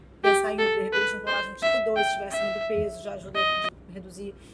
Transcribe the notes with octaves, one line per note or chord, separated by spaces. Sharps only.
G4
A4
B4
C5
E5
G5
E5
D#5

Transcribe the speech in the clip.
pensar em, de repente, um colágeno tipo 2, se estiver acima do peso, já ajuda a reduzir